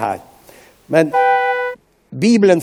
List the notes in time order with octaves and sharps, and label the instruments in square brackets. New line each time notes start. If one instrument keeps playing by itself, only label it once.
[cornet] B4 [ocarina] G5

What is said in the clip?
her. Men Bibelen